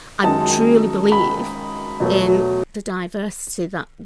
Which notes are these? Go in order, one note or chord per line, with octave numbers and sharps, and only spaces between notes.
F#2 D#3 G#3 D#4 A5
B5
E2 B2 F#3 A3